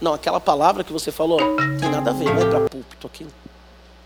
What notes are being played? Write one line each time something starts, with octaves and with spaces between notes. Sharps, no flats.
D#4 C#5 B5
C#3 E6 A#6
C4 G#4 G#5
A2 F3 A3 F5
G4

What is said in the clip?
Não, aquela palavra que você falou, tem nada a ver, não é para púlpito aquilo.